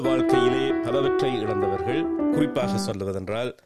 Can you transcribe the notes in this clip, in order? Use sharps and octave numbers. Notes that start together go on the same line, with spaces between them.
E4
E4
G4
F#4
E4
E4
F#4
F#4
G4
F#4
G4
G4
E4
E4
D4
B3
G3